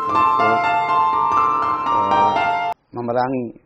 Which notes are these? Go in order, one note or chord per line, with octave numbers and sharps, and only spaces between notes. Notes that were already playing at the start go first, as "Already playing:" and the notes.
Already playing: C6 E6
D6
A5 C6
F5 A5
F5 A5
A5 C6
A#5 D6
D6
C6 E6
C6 E6
A#5 D6
G5 A#5
F5 A5